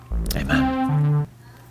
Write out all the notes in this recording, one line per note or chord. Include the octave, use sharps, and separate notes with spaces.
A1
D#1
C4
D3